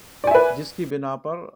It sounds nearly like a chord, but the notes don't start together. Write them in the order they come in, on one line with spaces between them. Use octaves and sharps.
D5 G#5 E5 B4